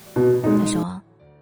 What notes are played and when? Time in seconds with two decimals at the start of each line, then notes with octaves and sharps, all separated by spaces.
0.16 B2
0.44 G#3 D#4